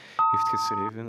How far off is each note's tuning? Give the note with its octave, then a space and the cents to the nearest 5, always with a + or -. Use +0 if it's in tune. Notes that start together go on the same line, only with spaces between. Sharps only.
A5 +35 D#6 +25